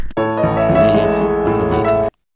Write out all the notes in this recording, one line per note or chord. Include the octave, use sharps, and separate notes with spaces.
A2 A4 C#5
B4 D#5
A1
C#5 E5
A1
C#5 E5
G#3
G#3
A2
A2 F#5
E5